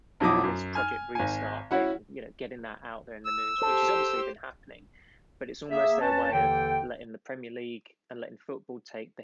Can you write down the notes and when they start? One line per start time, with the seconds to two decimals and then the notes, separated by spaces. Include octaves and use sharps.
0.20 B1 F2 F#3 E4 D6 D#6
0.44 F#2
0.75 G#5 F6
1.15 G#1 G#5
1.71 C#4 E4 F#4 F#5
3.25 E6
3.62 G4 A4 C5
5.71 A#3 G#4 E5
6.01 F2 C#4 B4 C#5 A5
6.32 D#2 D3 E3 A4 G5